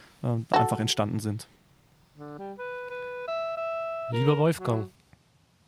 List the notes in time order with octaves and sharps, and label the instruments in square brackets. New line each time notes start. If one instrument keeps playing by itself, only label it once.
[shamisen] F#4 A4
[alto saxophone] D3
G3
B4
B4
E5
E5
A#4
F#3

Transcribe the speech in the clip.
äh, einfach entstanden sind. Lieber Wolfgang,